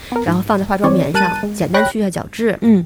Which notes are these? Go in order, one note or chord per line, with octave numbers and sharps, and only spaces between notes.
B3 A#4
G#2
E3 C4 C#5 D5
G3 A#4 A5 F#6 A6 D#7
G#3
C#5 G5 B5 F#6 A#6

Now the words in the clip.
然后放在化妆棉上，简单去一下角质，嗯。